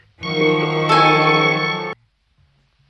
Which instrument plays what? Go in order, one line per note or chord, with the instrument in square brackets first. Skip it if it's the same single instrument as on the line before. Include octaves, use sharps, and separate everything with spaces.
[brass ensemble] D#3 [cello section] F3 F#3 [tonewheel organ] C#6
[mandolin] A4 G#5